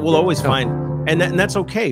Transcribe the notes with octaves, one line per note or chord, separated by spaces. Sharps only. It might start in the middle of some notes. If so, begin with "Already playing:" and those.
Already playing: G2 D#3 G3
D#3 G3 D4 G4
D2
D3 F3 C4
D2
D3 F3 C4
C2